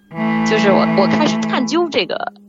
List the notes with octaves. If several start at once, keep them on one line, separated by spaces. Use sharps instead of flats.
E3 A3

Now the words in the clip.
就是我我开始探究这个